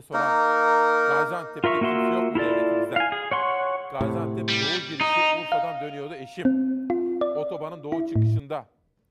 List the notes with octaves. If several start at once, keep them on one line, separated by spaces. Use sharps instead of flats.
A#3 D#4 A#4
F4 A#4 E5 C#6
A#3 F4 F#4 E5 C6
E4 F4 A4 D5
F5 G#5
G#4
C#5 F#5 C6 C#6
A2 C3
G3
D#4
F5
C4
F4
D5
E4
A2